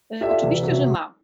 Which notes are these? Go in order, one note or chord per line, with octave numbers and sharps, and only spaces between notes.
F4 G4 A4 D5 E5
E1
C3 F#3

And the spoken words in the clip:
Oczywiście, że ma.